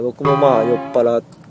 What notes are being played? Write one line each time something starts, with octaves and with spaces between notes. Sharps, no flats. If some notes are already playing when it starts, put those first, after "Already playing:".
D#3 C#4 F4 G4 G5 B5 D#6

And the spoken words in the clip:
僕もまあ酔っ払っ